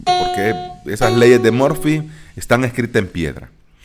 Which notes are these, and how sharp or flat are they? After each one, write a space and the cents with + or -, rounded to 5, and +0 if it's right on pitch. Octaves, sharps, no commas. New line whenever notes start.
F#4 -45
F#4 +5